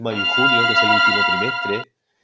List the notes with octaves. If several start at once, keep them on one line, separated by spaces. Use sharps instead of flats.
F5 B5 F6